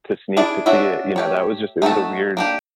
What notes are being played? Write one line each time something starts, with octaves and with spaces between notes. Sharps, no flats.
D4 E4 G#4 D5
C#4 D4 F#4 E5
A3 G4 C#5
A3 D#4 F#4 A4
A#3 D4 G4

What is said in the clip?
to sneak to see it. You know, that was just it was a weird.